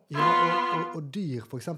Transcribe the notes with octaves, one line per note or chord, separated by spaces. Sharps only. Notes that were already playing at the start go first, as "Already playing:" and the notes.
B3 F4